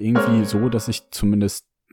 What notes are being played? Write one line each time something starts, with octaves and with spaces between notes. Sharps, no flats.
G#3 A#3 C4 C#5 F6